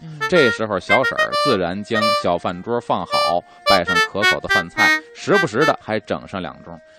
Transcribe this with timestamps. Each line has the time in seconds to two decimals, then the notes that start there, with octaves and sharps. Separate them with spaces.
0.21 A4
0.35 A#4
0.90 C5
1.03 A#4
1.18 D#5
1.32 D5
1.94 D#5
2.01 D5
3.12 D5
3.67 D5
3.88 A#4
3.94 A4
4.22 F#4
4.50 G4
4.77 D#4
5.33 G4
5.61 A4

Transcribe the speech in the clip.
嗯这时候，小婶儿自然将小饭桌放好，摆上可口的饭菜，时不时的还整上两盅。